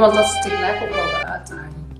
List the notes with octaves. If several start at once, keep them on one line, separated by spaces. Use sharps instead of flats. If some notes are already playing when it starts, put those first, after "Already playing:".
G5
G#4
D5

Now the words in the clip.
Want dat is tegelijk ook wel de uitdaging.